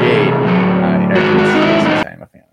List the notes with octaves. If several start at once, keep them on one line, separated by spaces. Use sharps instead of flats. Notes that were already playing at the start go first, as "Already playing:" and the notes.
Already playing: C3 E3 A3 G#4
A2 F#3 A3
G#2 D#3 G#3 F#4
F#4
D#4
E4
A2 F#3 A3 D#4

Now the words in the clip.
Jade, uh, or Jase, Jase, yes, I am a fan.